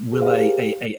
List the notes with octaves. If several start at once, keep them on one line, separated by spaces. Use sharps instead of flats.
G4 G#4 A#4 C5 F5